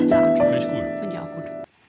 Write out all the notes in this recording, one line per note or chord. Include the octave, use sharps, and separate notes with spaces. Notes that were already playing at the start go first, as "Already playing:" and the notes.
Already playing: E3 B3 D4
E5
D5